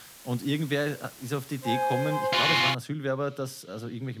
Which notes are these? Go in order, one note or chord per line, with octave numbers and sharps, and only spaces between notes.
C5 G#5
F4 F#4 G#5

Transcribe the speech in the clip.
Und irgendwer ist auf die Idee gekommen, ich glaube, es waren Asylwerber, dass, also irgendwelche